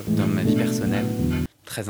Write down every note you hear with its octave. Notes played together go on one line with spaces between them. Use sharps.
A2 E3 G#3
B2 A3 D4
A2 F#3 B3
E2 D3 F#3